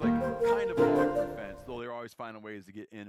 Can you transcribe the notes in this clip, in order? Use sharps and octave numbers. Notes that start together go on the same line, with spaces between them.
D#2 D#3 G3 A#3
C5
A#4
D3 G3 C4 F4 A#4
C5
D5